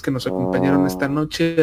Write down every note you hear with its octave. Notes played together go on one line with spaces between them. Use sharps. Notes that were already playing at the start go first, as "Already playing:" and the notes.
F#2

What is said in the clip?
que nos acompañaron esta noche,